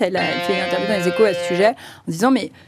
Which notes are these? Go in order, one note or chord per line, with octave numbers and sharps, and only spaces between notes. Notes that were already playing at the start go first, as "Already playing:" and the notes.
C5 F5